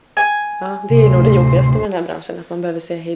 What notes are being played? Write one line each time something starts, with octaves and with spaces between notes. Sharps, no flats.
G#5
D2 A2 C3 C5